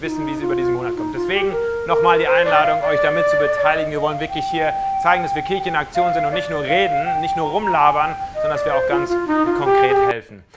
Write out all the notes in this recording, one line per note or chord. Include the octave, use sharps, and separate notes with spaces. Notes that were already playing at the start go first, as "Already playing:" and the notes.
F4
D#4
F4
F4
D#4
F4
G4
A#4
A#4
C5
D5
F5
D5
D#5
D#5
F5
G5
F5
D5
F5
G5
A#5
A#5
G5
G#5
G5
D#5
D5
C5
F4
F4
D#4
F4
G4
G#4
G4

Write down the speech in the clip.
wissen, wie sie über diesen Monat kommen. Deswegen nochmal die Einladung, euch damit zu beteiligen. Wir wollen wirklich hier zeigen, dass wir Kirche in Aktion sind und nicht nur reden, nicht nur rumlabern, sondern dass wir auch ganz konkret helfen.